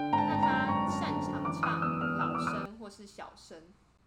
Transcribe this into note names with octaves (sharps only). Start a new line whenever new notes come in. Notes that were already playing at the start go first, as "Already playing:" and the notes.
Already playing: D3 G5
G#1 A#5
A5
G#1
A#5
F#2
G#1 C#6
F#2
D3
F#2
E3 D6
E3 D#6
E2 E6
E2 F6
E3 E6
E2 D6
D#6